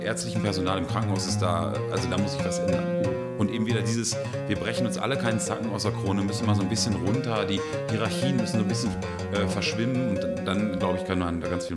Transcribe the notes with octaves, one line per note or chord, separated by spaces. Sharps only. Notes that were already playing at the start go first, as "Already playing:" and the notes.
Already playing: F3
F3
D#3
C#3
A#2
G#2
F#2
G#2
A#2
B2
C#3
F3
F#3
F3
B2
A#2
C#3
B2
C#3
F3
F#3
F#3
F#3
F3
D#3
B2
A#2
G#2
G#2
A#2
F#2
G#2
F#2
F#2
B2
F3
D#3
D#3
D#3
C#3
D#3
F3
F#3
F3
F#3
A#2
F#2
F2
F#2
F#2
F3
D#3
F3
F3
F#3
F#3
F#3
F3
F#3
F3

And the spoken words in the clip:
ärztlichem Personal im Krankenhaus ist da, also da muss sich was ändern. Mhm. Und eben wieder dieses, wir brechen uns alle keinen Zacken aus der Krone, müssen mal so ein bisschen runter, die Hierarchien müssen so ein bisschen äh, verschwimmen und dann, dann glaube ich, kann man da ganz viel